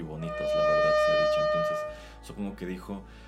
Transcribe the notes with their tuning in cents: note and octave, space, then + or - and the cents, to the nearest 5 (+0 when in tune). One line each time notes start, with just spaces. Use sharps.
D#5 -40